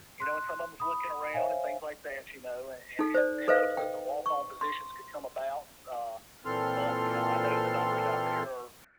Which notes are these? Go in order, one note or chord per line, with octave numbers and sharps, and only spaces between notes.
C6 F#6
B5 D#6
C5 C#5 E5 F5 G#5
D#4 A4
C5 D5
A4 B4 C5 D#5 F5
G5
C#6
C6
A#2 E3 C4 A4 C6 F6